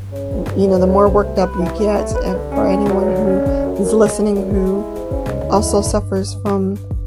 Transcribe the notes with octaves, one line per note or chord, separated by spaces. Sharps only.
C#3
D2
D2
F#3
C#3
D2
A3
B4
E3
E4
A3
B4
D3
C#4
E2
F#3
D3
C#4
D3
F#2
F#2
G#3
D3
F#2
G#3
E4
G#2
C#4
G#3
E4
D3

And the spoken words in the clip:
you know, the more worked up you get, for anyone who is listening who also suffers from